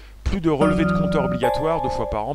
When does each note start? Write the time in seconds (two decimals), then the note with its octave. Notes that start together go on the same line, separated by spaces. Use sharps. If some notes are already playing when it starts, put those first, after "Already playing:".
0.61 D2 E3 F#3 D5 D#6 F6
1.43 C5 D5 G#5 A5